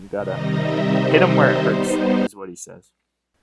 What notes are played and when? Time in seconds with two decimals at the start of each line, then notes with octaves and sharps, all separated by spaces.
0.17 C3 D#3 G3 D#4 D#5
0.53 E5
0.90 C5
1.27 C5
1.63 G3 B3 D#4 C5